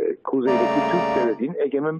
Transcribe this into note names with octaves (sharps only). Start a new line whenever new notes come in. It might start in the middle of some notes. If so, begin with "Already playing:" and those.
C#3 G3 A3 A#3 D5 A#5